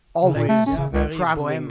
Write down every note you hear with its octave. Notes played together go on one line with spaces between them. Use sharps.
C#3
A#2
A3
C#4
C#3
C#2